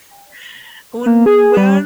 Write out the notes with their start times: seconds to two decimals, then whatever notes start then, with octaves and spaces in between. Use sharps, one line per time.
1.06 A#3
1.26 G#4
1.57 G3